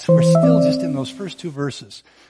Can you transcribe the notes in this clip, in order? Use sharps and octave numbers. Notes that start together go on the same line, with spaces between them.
E3 C5
E5
C4 D5